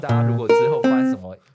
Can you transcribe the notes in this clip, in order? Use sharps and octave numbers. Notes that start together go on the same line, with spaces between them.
A#2
A#4
C4